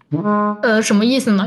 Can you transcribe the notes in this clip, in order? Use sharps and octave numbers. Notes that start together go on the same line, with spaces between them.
D3
E3
G#3